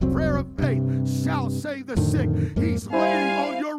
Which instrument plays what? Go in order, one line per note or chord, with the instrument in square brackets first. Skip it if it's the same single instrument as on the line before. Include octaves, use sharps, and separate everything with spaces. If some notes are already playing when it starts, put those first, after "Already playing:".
[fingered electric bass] F1 C2 F#3 C4
G2 C3
F2 A2 D3 D#3
F2 G#2 A#3
[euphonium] G3 [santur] E4 C5 D6 [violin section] F5 [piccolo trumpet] G#5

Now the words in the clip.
prayer of faith shall save the sick. He's waiting on your